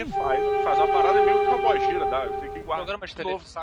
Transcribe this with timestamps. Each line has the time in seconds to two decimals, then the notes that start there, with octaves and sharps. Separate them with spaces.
0.12 G4 G#4 G5